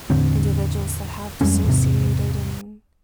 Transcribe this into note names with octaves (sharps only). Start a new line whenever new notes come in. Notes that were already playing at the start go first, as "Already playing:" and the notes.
E2 A2 D3 C4
F2 G3 G#3 C#4
E2 G#2 C3